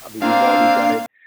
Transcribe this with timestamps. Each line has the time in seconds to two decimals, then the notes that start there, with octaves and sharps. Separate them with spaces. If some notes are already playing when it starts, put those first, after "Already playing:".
0.22 A#3 C4 D4 F5